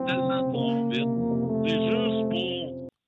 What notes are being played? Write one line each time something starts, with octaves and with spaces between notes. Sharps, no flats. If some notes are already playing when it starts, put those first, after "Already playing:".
Already playing: F#2 A2 C4
C#3
C#3
C3
C#3 A#3
C3
F2
C3
A3